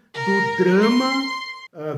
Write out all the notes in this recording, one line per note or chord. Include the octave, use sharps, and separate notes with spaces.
A#4
C6